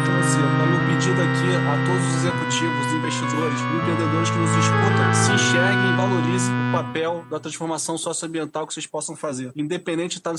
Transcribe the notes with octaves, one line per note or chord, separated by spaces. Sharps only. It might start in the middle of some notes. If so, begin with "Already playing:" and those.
Already playing: C3 D#3 A#4
C3 E3
B2 B4
C5
C#5
D5
C#5
A2 E3
C#5
G#4
G4
F#4
G4
B2 F#4